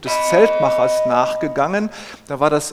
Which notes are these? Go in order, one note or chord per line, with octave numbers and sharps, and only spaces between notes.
D#5 B5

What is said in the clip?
des Zeltmachers nachgegangen. Da war das